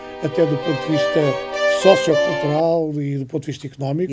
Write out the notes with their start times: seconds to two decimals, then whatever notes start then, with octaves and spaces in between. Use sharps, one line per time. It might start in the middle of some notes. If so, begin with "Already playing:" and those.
Already playing: B3 D#4 G4
0.31 B4
0.61 C5
0.92 D5
1.22 C#5
1.52 D5
1.83 C5
2.12 C#4 F4 A4 D5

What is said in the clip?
até do ponto de vista sociocultural e do ponto de vista económico.